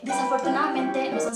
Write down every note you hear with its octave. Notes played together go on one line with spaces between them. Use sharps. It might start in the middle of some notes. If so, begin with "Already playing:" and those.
B4 G5 B5
C#4 E4 G4
C#4 E4 G4
D#4 A#4 C#5 G5